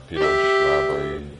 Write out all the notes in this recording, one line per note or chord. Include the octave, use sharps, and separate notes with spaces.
G4 E5